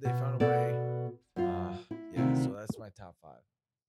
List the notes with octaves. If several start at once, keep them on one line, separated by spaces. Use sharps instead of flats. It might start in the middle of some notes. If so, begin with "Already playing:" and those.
B2
B2 B3 F#4 A4 D5
F#2 F4
E4
D2 C3 D#3 E4 F4